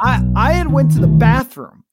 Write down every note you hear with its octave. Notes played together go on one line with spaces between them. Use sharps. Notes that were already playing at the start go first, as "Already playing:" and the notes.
B1
D#3
B1 D#3 E3 A3